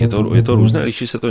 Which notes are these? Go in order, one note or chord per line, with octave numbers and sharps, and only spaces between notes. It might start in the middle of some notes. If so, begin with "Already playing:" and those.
A#2
A2
A#2
A2